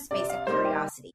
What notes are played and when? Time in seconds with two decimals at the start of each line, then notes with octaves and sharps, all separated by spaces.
0.11 C3 D5
0.30 F5
0.47 G3 A#3 D#4 C5
0.65 G4